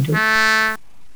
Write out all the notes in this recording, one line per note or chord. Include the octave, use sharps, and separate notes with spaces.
A3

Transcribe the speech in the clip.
do.